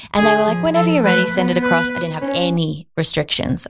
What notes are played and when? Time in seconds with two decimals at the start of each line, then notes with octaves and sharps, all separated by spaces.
0.17 D3 G#4
0.46 F3
0.75 F3 A4
1.04 A3 B4
1.34 B3
1.63 B4
2.21 C#4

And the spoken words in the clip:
And they were like, whenever you're ready, send it across. I didn't have any restrictions.